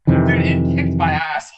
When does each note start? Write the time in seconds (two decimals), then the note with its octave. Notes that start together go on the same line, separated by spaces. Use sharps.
0.07 F2 C3 D#3 E3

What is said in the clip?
Dude, it kicked my ass.